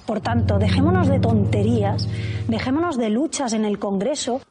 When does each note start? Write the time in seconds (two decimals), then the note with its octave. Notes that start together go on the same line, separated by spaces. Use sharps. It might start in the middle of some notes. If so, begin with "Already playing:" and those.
0.24 F#2 A2 D#3 F#3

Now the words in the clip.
Por tanto, dejémonos de tonterías, dejémonos de luchas en el Congreso.